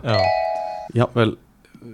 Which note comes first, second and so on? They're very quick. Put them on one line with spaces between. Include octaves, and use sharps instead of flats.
D#5 E5 F#5 G#5